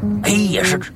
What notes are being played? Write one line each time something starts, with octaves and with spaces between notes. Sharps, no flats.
G#3
F#3
F#3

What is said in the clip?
！A 也是